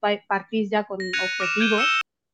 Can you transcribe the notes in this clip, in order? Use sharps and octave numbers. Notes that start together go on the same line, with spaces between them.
A#6
F#6 G#6 A#6 C#7 D#7 F7
D6 F6 A#6 D7 E7 F7
G6 G#6 D7 D#7 G7
E6 C#7 E7 G7